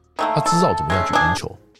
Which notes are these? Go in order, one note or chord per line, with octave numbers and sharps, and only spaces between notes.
D#3 A3 A#3
A4
G#3 A3 C#4
D4 G#4